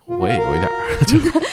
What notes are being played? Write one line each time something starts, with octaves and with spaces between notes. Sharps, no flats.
F4
F#4
F5
A#4